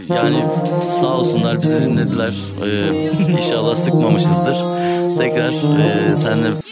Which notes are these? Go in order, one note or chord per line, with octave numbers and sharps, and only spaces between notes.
F3
D3
D#3
F3
F3
F3
D3
F3
D#3
F3
D#3
C3
G2
F3
D#3
F3
D#3
D#3
F3
D#3
F3
F3
D#3
D3
D#3
F3
D#3
D3
D#3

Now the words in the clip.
yani sağ olsunlar bizi dinlediler. Ee, inşallah sıkmamışızdır. Tekrar e, seninle